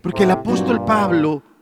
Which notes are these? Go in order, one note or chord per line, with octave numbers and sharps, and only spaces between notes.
A2 C3
G2 A#2 F#3 A3 C4 D#4 F#4